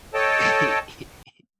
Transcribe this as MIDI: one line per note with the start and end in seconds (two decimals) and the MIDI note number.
0.14 0.79 69
0.14 0.79 73
0.14 0.79 75
0.14 0.79 79
0.14 0.79 81